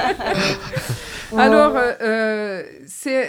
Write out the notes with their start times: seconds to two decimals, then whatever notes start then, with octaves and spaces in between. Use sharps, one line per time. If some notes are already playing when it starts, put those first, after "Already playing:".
0.21 G3
1.32 A3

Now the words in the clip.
Alors, euh,